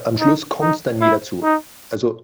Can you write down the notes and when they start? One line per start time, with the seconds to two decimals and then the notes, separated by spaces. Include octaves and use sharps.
0.20 D#4
0.61 D#4
1.01 E4
1.43 D#4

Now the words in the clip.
am Schluss kommt es dann nie dazu. Also